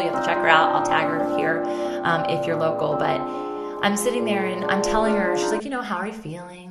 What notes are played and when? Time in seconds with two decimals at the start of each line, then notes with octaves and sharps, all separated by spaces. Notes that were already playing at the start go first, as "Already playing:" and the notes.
Already playing: G3 F4 G4
0.13 C3 C4 D#4
0.34 G3 F4
0.43 D#4
0.52 G3 D4
0.60 C4 D#4
0.77 A#2 D4
0.90 C4
0.98 A#2 D4
1.19 G3
1.41 G3
1.62 G3
1.84 C3
2.05 F3 C4
2.26 A#2
2.48 A#2 D4
2.69 G#3
2.91 D3 C4
2.99 D4
3.08 G#3 C4
3.33 D3 C4
3.56 G#3
3.77 G#3
3.98 F3
4.19 A#2
4.40 G#3
4.62 D3 D4
4.84 F3
5.05 G#3 D4 F4
5.26 F3
5.42 D#4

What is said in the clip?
You have to check her out. I'll tag her here um, if you're local. But I'm sitting there and I'm telling her, she's like, you know, how are you feeling?